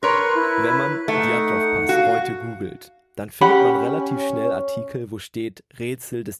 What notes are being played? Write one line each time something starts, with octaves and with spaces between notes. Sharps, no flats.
A#4 B4 C#5 C6
E4
A3 D#4 F#5
F#4 F5
C#4 G4 F#5 B5